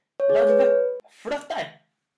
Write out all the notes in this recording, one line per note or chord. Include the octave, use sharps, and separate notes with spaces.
C#5
G#4
C#5
B4